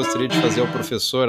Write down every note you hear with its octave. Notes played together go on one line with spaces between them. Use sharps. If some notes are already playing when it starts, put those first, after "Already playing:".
E4 C#5
D3 E3 G3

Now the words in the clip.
gostaria de fazer ao professor